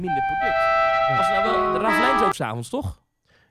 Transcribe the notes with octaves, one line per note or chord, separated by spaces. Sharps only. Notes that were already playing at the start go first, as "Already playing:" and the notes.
G5
E5
G#3 F#4 D#6
D#4 E4 G#4 A#5
G4 G#4